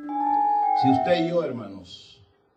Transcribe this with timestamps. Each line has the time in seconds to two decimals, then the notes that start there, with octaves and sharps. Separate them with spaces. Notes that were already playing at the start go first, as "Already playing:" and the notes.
Already playing: D4
0.09 D#4 G#5
0.20 A5
0.27 G#5
0.36 A4
0.45 G#5
0.62 D#4 G5
0.76 F#5
0.90 B3 E5